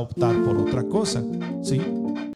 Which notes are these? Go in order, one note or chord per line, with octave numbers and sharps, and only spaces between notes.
F3 F4
A3
D4
G4
G3
A#3
F3
C#4
G3
A#3
D4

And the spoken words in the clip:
optar por otra cosa. ¿Sí?